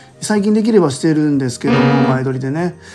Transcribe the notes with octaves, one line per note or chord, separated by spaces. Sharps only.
C#3 A#3 B3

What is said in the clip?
最近できればしてるんですけども前撮りでね、